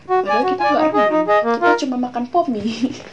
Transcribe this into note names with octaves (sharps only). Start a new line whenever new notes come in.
F#4
D5 G#5
F#4
D5 G#5
D#4
G#4 D#5
D#4
G#4 D#5
A#3
F4 A#4